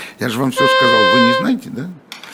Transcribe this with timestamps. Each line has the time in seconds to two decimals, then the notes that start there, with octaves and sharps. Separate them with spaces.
0.57 C5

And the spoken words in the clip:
Я же вам все сказал, вы не знаете, да?